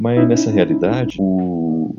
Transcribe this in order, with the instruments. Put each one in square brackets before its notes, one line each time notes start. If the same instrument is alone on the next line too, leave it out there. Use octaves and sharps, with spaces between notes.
[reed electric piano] C#4 D#4 E4